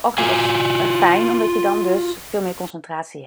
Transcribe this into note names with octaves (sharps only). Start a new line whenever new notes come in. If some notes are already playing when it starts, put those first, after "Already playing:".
F4 F#4 G#5